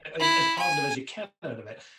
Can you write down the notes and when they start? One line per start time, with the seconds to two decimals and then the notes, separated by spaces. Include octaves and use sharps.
0.20 E4
0.58 G#5